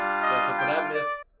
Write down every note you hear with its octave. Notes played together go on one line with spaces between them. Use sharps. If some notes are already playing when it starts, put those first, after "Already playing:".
Already playing: G3 D4 F4
D#5
G5
D5